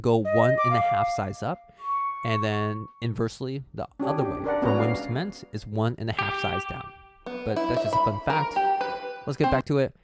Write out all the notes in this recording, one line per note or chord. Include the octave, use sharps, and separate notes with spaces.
D#5
D6
F5
C#6
C#4 D4 G4 G#4
G4
D4 A#4 D5 F#5
B3 C#4 F#4 G#4 A#5
G#3 D5 F5
G4
B3
E4
E5
B5
A#4
G4
B4
C4